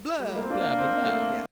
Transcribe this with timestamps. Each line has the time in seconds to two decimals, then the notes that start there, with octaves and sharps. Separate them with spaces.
0.20 G3
0.27 A3
0.35 A#3
0.42 C4
0.50 A#3 D4
0.78 C4
1.06 A3